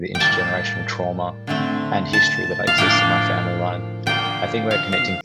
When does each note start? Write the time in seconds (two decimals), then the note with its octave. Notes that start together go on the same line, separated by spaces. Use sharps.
0.15 G5
0.20 A2 G3 A#3 A5
1.47 D3 A3 C4
2.13 A5
2.67 F5
2.78 A2 F3 A#3 D4 G5
4.06 D3 F3 A#3 G5
4.71 F5
4.92 F5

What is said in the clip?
the intergenerational trauma and history that exists in my family line. I think we're connecting mm.